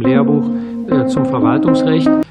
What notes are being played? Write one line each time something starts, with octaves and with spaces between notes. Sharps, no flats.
C4
A#3
C4
C4
D#4
C4
D#4